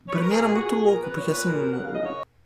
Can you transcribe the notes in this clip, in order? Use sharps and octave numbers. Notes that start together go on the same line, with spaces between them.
C#5
B4
A#4
A#2 G#4
F#4
A#2 G#4
B3 A#4
B4
A#2 C#5
B4
F#2 A#4
C#3 F#5
F5
D#5
C#5